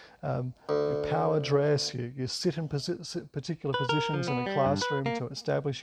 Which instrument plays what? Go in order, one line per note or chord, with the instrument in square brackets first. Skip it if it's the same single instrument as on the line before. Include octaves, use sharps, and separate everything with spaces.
[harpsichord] D2
[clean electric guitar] B4
A#4
F3
B3
G3
G2
B4
A#3